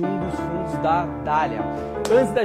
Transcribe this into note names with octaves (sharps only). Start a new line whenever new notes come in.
D3 D4 F4
D2
D4
D2 E4
A3
D3 D4
D2
D2
A3
D3 E4
D2 D4 F4
D2 F4 A4
G#3 G#4 B4
D3 F5 A5